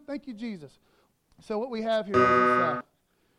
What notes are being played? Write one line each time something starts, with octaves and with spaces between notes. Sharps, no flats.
B2